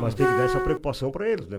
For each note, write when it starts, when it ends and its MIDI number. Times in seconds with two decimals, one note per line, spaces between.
0.18 0.75 66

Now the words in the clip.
Mas tem que dar essa preocupação para eles, né?